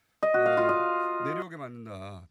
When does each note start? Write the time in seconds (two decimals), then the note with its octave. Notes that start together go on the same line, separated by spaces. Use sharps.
0.23 D#5
0.34 F#4
0.46 F5
0.57 F4
0.69 D#5